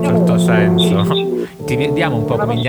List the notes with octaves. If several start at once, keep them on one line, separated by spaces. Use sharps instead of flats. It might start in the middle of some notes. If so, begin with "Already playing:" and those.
Already playing: A#2 F3 A3
F#4
G4
D2 D3 F#3 A3 A4
A#4